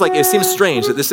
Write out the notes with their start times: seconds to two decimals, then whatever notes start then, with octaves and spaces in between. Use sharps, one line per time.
0.03 F#4
0.74 F#4
0.81 G#4